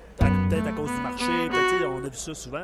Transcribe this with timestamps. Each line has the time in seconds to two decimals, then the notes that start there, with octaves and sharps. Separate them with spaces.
0.20 F#2 B3
0.53 A3
0.86 B3
1.20 B3
1.51 F#4